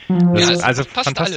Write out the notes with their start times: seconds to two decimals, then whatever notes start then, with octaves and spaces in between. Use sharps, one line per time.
0.10 F#3
0.15 F3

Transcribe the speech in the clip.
Das ja, ist es also passt fantastisch.